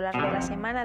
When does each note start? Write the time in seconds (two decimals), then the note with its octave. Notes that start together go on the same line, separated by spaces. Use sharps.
0.14 B2
0.19 D3
0.24 C3
0.29 F2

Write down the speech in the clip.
largo de la semana,